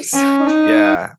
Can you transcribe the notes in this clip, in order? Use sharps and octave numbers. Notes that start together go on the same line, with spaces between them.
C#4
D#4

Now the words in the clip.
So Yeah.